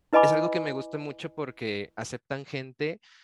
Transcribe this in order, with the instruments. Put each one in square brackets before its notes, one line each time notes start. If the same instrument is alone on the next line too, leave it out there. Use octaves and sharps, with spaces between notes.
[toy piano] E4 B4 D#5 G#5 B5 D6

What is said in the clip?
es algo que me gusta mucho porque aceptan gente